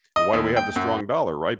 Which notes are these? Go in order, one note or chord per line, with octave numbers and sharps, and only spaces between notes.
D#5
D#2
G5
F#2